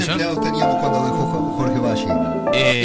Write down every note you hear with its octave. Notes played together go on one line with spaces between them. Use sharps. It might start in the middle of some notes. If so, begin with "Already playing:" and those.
Already playing: G2 E3
G2
A3
C4 F5
A3
E3
G2
C4
A3
E2 E5
G3
D5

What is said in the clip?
que yo. empleados teníamos cuando dejó Jo- Jorge Valle? Eh,